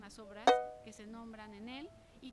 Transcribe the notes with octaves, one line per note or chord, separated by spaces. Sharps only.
B4 D#5 F#5